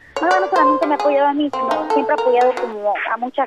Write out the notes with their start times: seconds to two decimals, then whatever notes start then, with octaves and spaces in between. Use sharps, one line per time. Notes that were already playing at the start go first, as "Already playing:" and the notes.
0.16 C#5
0.31 D5
0.56 C5
0.83 G3
1.00 G#4
1.53 C4
1.71 D#4
1.90 A4
2.18 A#4
2.41 B3
2.57 F#3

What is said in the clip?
Bueno, no solamente me ha apoyado a mí, sino siempre ha apoyado como a mucha